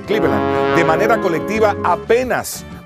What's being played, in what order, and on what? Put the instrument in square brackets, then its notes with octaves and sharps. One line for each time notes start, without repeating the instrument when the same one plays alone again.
[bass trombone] C#3 [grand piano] E3
[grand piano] G#3
C#4
C#4
E3
G#3
C#4
G#3
G#3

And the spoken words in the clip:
Cleveland, de manera colectiva apenas